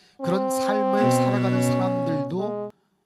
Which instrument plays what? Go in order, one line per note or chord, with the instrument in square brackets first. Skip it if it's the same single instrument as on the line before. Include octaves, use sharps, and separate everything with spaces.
[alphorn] C4
[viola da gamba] B2
[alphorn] C#4
G#3